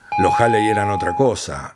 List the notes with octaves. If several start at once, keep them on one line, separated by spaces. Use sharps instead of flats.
G#5